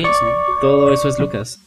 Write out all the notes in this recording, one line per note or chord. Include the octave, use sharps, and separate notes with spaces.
D5 C#6